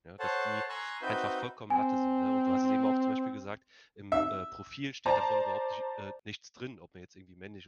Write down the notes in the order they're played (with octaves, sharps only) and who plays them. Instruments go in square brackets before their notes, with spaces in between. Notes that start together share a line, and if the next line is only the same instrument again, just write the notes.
[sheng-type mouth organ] A4 C5 C#5 F#5 A5
G#5 A#5 C6 C#6 E6 F#6
C4 D#4 F#4 B4 E5 G6
[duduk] C4 [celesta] G#5
[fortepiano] E5
[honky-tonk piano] C5 D5 A5 A#5